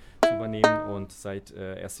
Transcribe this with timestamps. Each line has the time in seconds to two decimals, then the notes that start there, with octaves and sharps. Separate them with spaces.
0.23 E4
0.64 D#4